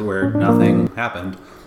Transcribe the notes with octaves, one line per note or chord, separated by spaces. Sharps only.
A2 C#4
D4
F3
A#3
F3